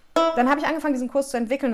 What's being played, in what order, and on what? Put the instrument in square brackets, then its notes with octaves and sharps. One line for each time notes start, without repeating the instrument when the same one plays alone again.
[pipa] E4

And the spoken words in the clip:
dann habe ich angefangen, diesen Kurs zu entwickeln.